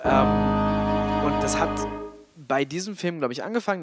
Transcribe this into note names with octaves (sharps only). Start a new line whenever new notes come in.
G#1 D4 D#4 G#4